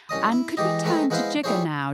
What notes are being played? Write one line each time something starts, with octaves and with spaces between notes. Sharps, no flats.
C2 C#4 D#5 D#6
E4
E3 G#3 G4 D#5
G#3 A3 C4 B4
G#3 B3 E4 B4 C5 F5
G3 E4 G#4 C5 C#5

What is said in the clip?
And could we turn to Jigar now?